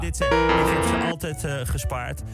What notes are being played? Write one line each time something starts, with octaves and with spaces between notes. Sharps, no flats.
C#5
E3 A#4
F2
F2
A#3